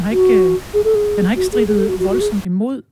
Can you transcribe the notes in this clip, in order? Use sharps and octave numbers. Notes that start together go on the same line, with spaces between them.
F#4
G#4
A4
G#4
F#4
G#4
G#4
A4
F#4
F#4
F#4
G#4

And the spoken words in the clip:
har ikke, øh, den har ikke strittet voldsomt imod.